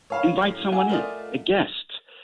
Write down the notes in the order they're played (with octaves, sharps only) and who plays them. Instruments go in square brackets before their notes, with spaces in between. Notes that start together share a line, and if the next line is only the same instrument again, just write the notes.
[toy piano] A#4 B5 [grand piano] C#5 F5
[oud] F#2 A2
[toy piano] F#5 D6 E6 [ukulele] G#5
[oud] A3 F4 D#5 [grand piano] A#4 D5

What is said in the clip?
invite someone in, a guest